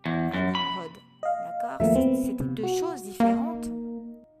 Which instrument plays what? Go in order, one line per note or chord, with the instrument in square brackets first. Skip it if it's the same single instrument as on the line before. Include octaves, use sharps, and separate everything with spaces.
[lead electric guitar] E2
F#2
B5
[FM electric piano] D#5 F5
[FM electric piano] D#2 F3 A3 [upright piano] A#3 E5
[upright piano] B3 [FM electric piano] C4
[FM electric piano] C3
F#4
[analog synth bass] A#3